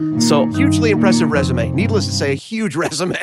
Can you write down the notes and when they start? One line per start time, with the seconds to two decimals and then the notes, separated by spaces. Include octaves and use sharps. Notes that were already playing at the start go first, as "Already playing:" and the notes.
Already playing: D#3 D#4
0.13 A#2
0.54 G2 D#3 D#4
0.95 A#2
1.36 F2 C3 C4
1.76 G2